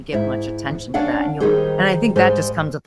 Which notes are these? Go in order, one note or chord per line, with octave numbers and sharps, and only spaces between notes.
G#2 E4
C#4 D4 D5 F5 F#5
D#3 G3 D#4 G4 G#4 C5
G#2 G3 G#3 C5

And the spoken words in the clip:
give much attention to that, and you and I think that just comes with